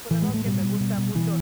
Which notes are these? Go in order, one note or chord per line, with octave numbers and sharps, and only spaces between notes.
A2 E3
G#3
A2
A3
B2 G3
B2
B2
B2
B2 E3